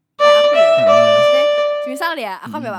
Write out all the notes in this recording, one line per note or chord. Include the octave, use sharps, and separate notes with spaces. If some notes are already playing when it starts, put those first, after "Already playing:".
D5
E5
D5